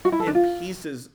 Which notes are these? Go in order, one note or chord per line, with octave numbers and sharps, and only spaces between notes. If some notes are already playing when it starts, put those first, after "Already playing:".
F#4
E4
A4
D4
F4